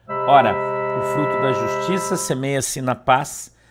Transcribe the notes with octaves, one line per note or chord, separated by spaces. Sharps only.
C3 G#3 C5 E5 B5 E6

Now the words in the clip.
Ora, o fruto da justiça semeia-se na paz